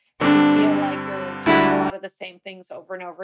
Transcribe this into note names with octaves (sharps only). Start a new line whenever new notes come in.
G2 D3 G3 C4 D4
D2 D3 G3 D4 E4 F#4